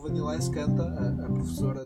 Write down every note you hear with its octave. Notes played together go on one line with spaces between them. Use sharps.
C3 F3
E2
C3 F3
E2
C3 G3 D4
E2
C3 G3 D4
E2
C3 G3 D4
E2
C3 G3 D4